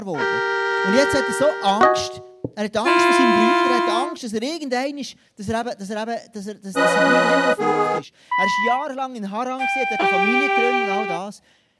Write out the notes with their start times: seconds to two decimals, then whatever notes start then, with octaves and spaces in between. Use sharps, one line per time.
0.15 G4 A#4
1.81 F#4 D#5 G#5
2.86 E4 F4
6.76 F3 C#4 B4 D#5 D#6 F#6
7.59 D#3 B3 G#4
8.31 B5
9.59 G5
9.99 G4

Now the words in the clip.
geworden. Und jetzt hat er so Angst, er hat Angst vor seinem Brüder, er hat Angst, dass er irgendein ist, dass, er eben, dass, er eben, dass, er, dass, dass sein Brüder immer noch verrückt ist. Er ist jahrelang in Haran gesehen, hat eine Familie gegründet und all das.